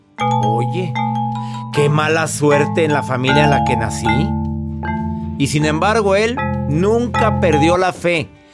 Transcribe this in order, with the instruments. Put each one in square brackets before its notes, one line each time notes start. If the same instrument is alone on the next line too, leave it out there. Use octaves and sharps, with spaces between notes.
[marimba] B2 A3 G#5
A5
G#5
A3 G#5
B2
G#5
B5
B5
A2 E3 G#3 A5
A2 E3 G#3 A5
A5
E2 D3 A3 A5
G#5
F5
G#5
A5
E2 D3 A3 A5
F2 E3 A3
F2 E3 A3
F2 C3 G#3
F2 C3 G#3 A5
G#5